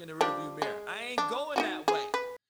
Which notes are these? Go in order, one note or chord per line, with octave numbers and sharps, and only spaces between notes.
F3 G3 D4
G#3
D4
D#4 F4 F#4
G#4
B4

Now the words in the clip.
in the rearview mirror. I ain't going that way.